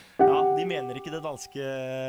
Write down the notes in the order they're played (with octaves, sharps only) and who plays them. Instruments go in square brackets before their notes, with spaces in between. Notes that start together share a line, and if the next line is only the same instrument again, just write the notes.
[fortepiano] G4 F#5